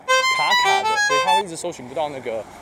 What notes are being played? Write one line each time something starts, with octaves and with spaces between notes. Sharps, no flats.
C5
C6
C6
B5
G4
A4
G#5
C5
A5